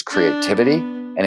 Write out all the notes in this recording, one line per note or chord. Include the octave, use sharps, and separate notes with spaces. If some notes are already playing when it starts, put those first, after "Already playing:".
D4
B3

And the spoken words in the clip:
creativity and